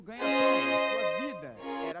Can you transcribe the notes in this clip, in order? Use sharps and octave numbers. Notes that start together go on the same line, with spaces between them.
C#4 F4 G#4 C5 D#5
C#4 F4 G#4 A#4 C#5